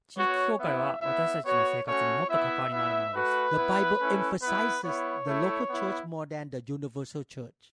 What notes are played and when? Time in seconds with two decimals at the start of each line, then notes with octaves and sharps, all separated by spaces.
0.17 B3 F#4 C#5
0.60 B3 E4 E5
1.02 B3 E4 E5
1.45 B3 F#4 C#5
1.87 A3 C#4 F#4 C#5
2.30 B3 E4 E5
2.72 B3 E4 E5
3.14 A3 F#4 B4
3.57 B3 E4
4.00 A3 C#4 E4
4.42 B3 E4 B4
4.85 B3 E4 C#5
5.27 A3 E4
5.70 B3 E4